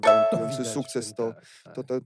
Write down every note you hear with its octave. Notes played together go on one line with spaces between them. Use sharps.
A4 C#5 E5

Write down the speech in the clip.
warunkujący sukces, to, tak, to, to